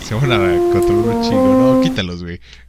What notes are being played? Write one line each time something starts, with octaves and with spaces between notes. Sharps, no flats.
F4
A#3
C4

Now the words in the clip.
Se van a controlar un chingo. No, quítalos, güey.